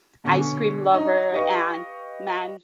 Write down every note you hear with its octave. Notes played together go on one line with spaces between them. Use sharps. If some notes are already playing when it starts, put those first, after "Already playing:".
B2 D3 C#4 C#6
D#4
G4 B4 D#5 F5 C#6